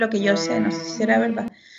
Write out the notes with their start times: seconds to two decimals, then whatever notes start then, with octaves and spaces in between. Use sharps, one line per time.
0.19 E3
0.95 A#3